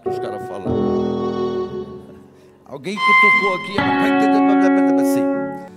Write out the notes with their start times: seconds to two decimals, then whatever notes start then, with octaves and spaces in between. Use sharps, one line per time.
0.06 F#4
0.65 E1 F#4
2.97 C6
3.78 C#4 F#4